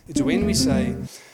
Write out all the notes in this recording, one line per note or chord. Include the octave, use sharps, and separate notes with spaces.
D4
C4
A#3
E2 F3 A3
C3 C4
E2 G3 A#3
C3